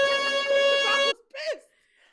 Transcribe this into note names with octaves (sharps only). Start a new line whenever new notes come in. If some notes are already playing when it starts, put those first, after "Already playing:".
Already playing: C#5
C#5